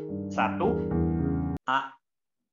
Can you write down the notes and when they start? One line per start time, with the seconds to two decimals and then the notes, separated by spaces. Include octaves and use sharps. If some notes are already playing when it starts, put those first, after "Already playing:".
Already playing: D#3 G#4 A#4
0.09 G2
0.36 G2
0.63 E2 G#4 A#4
0.91 E2
1.19 C#3